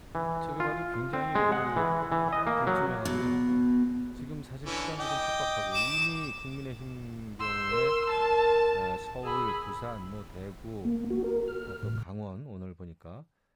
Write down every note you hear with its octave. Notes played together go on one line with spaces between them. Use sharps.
E3
F4
C4
G#3
F#5
E3
E3
D#5
A#3
F#3
B2
D3 E3 C#4
D#5 G5 D6
D6 E7
C6 E6 G6
A#4
A5
G#4 B5 E6
A#3
F#4
A#4
F6
A2